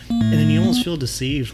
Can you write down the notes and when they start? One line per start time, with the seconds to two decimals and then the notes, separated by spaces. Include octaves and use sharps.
0.10 A#3
0.21 A2 A3
0.64 A#3
0.72 B3